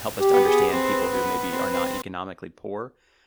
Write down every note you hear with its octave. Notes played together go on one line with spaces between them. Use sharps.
G4
B3
G#4
C4 B4
B3
C4
C4